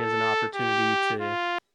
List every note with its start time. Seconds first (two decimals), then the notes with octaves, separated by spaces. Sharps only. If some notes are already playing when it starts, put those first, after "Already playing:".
Already playing: A4
0.55 G4
1.21 F4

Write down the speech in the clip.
has an opportunity to